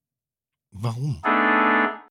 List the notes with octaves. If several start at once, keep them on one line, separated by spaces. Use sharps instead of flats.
A3 B3 D4 D#4 G#4 A4